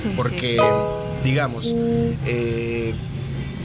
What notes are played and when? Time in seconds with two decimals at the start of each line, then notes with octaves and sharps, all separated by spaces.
0.59 G#4 B4 D#5
1.65 A#3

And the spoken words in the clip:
Sí, Porque, sí, sí. digamos, eh,